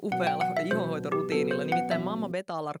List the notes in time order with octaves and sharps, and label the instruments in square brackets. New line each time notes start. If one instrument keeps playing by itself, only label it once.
[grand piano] B2 F#3 B3 F#4 [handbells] F#5
[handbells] G5
F#5
E5
[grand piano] B2 F#3 B3 F#4 [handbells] C5
[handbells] G4
[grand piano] B2 F#3 B3 F#4 [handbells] A4
[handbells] C5
F#5
[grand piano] B2 F#3 B3 F#4 [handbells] E5